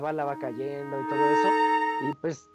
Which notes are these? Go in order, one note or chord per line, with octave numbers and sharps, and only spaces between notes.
D#4
A4 A#5